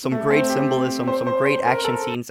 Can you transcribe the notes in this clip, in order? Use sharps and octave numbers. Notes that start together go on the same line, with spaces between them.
A3
C4
G4
C5
C5
C5
A#4
A4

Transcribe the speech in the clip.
some great symbolism, some great action scenes,